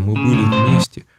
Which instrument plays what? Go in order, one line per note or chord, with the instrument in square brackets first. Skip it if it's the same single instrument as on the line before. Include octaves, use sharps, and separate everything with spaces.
[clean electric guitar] C#3
A2
C5
F2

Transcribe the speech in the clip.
мы были вместе